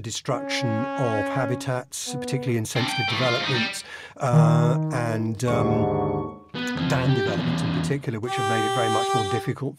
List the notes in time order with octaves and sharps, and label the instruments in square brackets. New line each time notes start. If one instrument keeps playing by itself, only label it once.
[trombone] C#4
B3
[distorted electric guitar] C4 D4
G5
E3 A3
D2 F4
G#2 D#4
G3
[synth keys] D#3
[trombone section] D#2 G#2 D3 [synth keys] C#6
[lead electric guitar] B3
F2 C4
G4
E2 F3
E2 C#4
[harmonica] G4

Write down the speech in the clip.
destruction of habitats, particularly in sensitive developments, uh, and um, dam developments in particular, which have made it very much more difficult